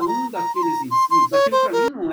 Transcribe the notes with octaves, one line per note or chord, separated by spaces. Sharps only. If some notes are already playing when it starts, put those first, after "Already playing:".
C6
A#5
A#5
C6
A#5
C6
C6
C#5
C5
A#4